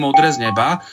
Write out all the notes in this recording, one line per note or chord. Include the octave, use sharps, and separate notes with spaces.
G5
C#6